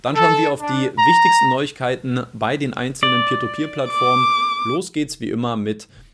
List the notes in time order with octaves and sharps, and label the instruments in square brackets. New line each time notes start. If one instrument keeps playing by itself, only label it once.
[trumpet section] A4
D4
A#5
[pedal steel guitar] D5
[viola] D6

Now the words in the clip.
Dann schauen wir auf die wichtigsten Neuigkeiten bei den einzelnen Peer-to-Peer-Plattformen. Los geht's wie immer mit